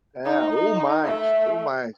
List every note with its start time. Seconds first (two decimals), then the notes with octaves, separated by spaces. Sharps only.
0.25 D#4
0.55 D#4
1.04 A3 E5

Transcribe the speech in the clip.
É, é, ou mais, ou mais.